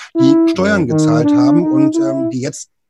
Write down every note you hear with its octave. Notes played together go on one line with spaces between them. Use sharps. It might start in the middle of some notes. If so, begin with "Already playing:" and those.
E4
F#2
D#3
D4
D#4
E4